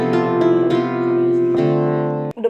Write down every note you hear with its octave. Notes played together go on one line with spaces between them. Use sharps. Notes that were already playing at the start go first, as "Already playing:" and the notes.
Already playing: C3 F3 B3 A4
F4
E4
C3 F3 B3 F4
D3 A3 C4